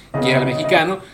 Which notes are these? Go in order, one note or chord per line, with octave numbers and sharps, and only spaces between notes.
C#3 B3 D#5
D#5
D#5